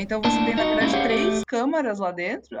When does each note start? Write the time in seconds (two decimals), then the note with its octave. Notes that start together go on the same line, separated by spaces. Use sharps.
0.24 A2 A#3 D4 A5
0.58 D#4 F#4
0.80 G#3 A#3 C#4 D#4 E4
0.93 G4 G#4 C5 C#5 F5 F#5
1.09 A3 G4